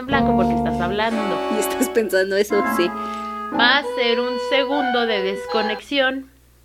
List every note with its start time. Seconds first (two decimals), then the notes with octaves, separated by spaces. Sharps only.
0.08 D2 A#3
1.11 C#4 D4 E4 F#4
2.50 C4 E4 F4 F5
2.64 A3 C#4 E4 E5
2.87 G#4
3.52 C4 D4 G#5
3.84 B4
4.72 F#5 G5
5.07 B4
5.49 B4 G5 G#5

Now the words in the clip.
en blanco porque estás hablando. Y estás pensando eso, sí. Va a ser un segundo de desconexión.